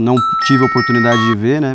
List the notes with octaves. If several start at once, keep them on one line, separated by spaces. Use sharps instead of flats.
E6
A#6
C#7
A#6
A#6
C#6